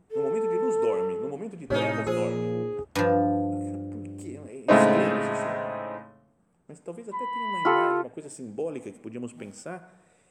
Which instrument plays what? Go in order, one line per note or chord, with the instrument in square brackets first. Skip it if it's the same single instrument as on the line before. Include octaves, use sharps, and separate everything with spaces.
[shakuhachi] A4
[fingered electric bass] A2 C3 [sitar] C#4 D#4 [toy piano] G4 C#5 E6
[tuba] A#2 [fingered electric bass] F3 [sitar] G#4 [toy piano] C5 E6
[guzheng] G2 F3
[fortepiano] A2 C#3 G#3 A3 C4 D#4
[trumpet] B5
[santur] F4 G4 A4